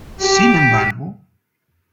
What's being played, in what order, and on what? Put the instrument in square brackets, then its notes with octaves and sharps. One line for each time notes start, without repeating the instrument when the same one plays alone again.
[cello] G4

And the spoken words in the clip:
Sin embargo,